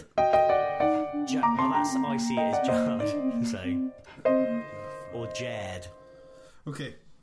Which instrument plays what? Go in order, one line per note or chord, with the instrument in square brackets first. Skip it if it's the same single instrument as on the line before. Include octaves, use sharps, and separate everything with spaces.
[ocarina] F#4 [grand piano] D#5 G5
[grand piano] D#5 G5
D5 F#5
[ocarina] D#4 [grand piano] D5 F#5
[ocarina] D4
C4
[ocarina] A#3 [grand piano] A#5 D6
[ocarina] C4 [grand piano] A5 C6
[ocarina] D4 [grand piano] G5 A#5
[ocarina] C4
A#3
[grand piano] D#5 G5
D5 F#5
[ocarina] C4
[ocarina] A#3 [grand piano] C5 D#5
[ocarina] D#4 [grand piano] D5
[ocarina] D4
C4
A#3
C4
[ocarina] C4 [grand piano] C5 D#5
[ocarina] A#3